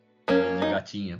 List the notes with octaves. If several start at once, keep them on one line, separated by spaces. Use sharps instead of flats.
F#3 A#3 C#4
D#4